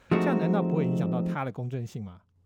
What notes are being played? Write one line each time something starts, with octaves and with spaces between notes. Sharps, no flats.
F3 G#3 A3 C4 D#4 F#4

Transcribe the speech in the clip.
这样难道不会影响到他的公正性吗？